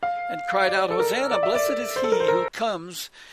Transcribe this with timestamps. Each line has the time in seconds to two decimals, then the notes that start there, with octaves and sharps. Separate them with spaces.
0.03 F5
0.67 D5
0.90 A4
0.99 A#4
1.31 D5
1.43 E5
1.55 D5
1.96 C5
2.04 A4
2.12 A#4
2.20 C5
2.28 A#4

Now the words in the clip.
and cried out, Hosanna, blessed is he who comes